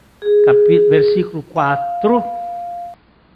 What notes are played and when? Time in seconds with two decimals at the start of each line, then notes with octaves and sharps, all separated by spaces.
0.22 G#4
1.56 F5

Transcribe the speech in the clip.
capítulo, versículo 4,